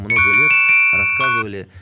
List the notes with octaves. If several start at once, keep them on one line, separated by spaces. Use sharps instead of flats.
C#7
C#6 F#6 D7
D7
E7
D7
C#6 F#6